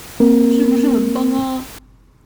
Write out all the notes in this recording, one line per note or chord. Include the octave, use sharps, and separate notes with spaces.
A#3 C4 A#4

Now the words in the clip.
是不是很棒啊？